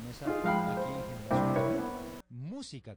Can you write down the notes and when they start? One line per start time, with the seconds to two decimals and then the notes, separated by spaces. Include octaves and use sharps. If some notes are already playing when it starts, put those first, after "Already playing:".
0.25 D#4 F4 G#4
0.43 F3 G#3 F5 G5 B5
0.77 C5
1.31 C2 C3 D4 C5 G5
1.55 E4 A#4 B4 C#5
1.77 B3